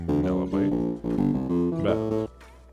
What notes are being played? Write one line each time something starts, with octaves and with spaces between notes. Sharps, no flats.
D2
F#2
G2
A#1
A#1
G1
C2
F2
E3
A2
A2